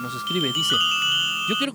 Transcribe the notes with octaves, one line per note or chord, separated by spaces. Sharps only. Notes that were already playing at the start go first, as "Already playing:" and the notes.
Already playing: D6 F6
G7
G7
F#7
D#6 F#6 F#7
F7
E7
F#7
G7